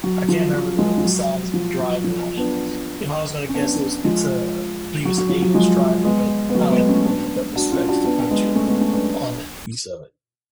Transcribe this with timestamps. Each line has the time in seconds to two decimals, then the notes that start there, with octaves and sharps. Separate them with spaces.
0.04 F#3
0.28 F3
0.53 F#3
0.78 F3 G#3
0.98 F3
1.04 F#3
1.54 F3
1.79 F#3
2.04 F3
2.37 B3 D4
3.49 C#4
3.54 B3 D4
4.04 F3 G#3
5.05 F#3
5.18 F#3
5.29 F3
5.42 F#3
5.54 F3 G#3
6.05 G#3 B3
6.49 B3
6.55 F#3 A3
6.72 G#3 B3
6.89 A3 C#4
7.06 B3 D4
7.56 D4 F#4
7.72 C#4 F4
7.89 D4 F#4
8.05 B3 D4
8.31 G#3 B3
8.55 A3 C#4
8.68 G#3 B3
8.81 A3 C#4
8.93 B3 D4